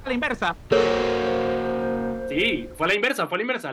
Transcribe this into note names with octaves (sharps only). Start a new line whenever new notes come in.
A#3 F#4 A4 A#4 C5 C#5